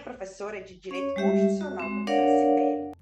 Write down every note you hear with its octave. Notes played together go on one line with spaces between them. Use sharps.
C#4 C#5
G3 G#3 G4 E5
F#4
G#3 C4
D4 A#4 C#5 D5 F5 F#5